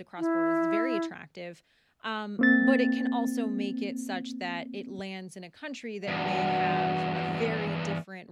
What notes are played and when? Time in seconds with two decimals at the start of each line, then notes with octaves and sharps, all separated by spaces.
0.19 E4
2.39 A#3 C4 A6
6.08 E2 G2 F#4